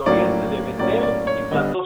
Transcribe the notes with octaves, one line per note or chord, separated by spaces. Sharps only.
A2 F#3 A#3 C#4 D5
A2 F#3 A#3 C#4 D5
D5
C#5
D3 G3 B3 D#5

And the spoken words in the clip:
oriente de Betel y plantó